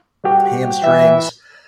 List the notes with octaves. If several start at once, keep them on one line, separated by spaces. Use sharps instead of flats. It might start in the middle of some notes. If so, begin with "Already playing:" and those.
G3 F#4 G4
E3 E5